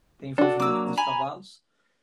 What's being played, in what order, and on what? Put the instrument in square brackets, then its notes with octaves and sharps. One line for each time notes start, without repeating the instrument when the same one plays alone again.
[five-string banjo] D4 F#4 [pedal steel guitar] A4
[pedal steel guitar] F#3 A#3 [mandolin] D6 E6
[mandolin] G#5 [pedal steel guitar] A#5 B5